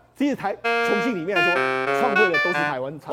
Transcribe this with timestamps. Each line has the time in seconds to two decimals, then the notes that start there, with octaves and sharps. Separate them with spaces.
0.65 A#3
1.36 F4
1.55 C3
1.87 C#3
2.16 F#4
2.34 D5
2.54 D3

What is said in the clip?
其实台重庆里面来说，创汇的都是台湾厂。